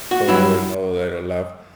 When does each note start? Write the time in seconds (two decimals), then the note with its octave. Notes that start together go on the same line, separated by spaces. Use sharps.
0.11 F#4
0.28 G2 F#3 E4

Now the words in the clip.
todo de nuevo de Aerolab,